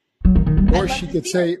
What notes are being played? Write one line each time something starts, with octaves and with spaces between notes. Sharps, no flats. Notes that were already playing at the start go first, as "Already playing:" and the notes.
F#3
D#3
D#3
G3
C#4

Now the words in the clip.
or she could say, it.